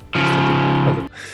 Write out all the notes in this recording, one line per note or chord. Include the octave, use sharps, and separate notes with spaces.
C#3 F3